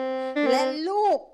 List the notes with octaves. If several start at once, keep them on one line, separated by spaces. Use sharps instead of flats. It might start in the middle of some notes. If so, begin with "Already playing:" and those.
Already playing: C4
D4
C4
C4